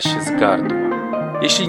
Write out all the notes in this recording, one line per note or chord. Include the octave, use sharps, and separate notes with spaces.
D#3 D#4
D4
C4
D#4
A3 G4
F4
A#3 C5
D#5
D#3
D5
A#3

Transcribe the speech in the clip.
się z gardła. Jeśli